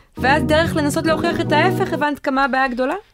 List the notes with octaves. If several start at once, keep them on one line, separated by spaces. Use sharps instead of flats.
E2 C#3 F#3 A#3 D#4
F#2 C#3 F#3
A#2 G#3 B3 D#4 F#4
B2 F#3 A#3 D#4 F#4
B3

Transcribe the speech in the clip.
ואז דרך לנסות להוכיח את ההפך, הבנת כמה הבעיה גדולה?